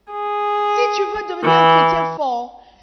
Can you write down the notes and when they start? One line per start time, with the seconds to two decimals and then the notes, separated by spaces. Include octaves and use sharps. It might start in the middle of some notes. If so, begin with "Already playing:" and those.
0.12 G#4
1.44 E3